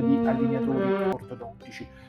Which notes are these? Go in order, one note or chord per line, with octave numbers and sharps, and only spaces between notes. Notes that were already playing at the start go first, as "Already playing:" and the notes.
Already playing: A#3
G3